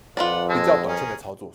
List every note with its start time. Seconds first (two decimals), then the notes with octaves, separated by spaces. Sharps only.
0.17 F2 F4 B4 D5 F#5
0.49 G#3 A5 E6
0.87 C#4 G#4 A#4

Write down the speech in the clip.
比较短线的操作。